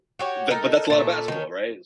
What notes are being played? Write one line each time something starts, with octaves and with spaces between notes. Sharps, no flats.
F#4 G4 C#5
D#4 A4 A#4
A#2 A3
D#3 C#4